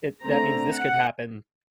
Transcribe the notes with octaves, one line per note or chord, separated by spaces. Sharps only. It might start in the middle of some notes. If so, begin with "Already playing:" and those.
D3 A3 C4 A#5
F#5